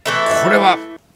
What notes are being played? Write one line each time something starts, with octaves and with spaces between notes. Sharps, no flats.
E3 A3 E4